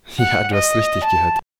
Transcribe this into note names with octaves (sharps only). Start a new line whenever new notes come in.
F#5
D#5
A5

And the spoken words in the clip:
Ja, du hast richtig gehört.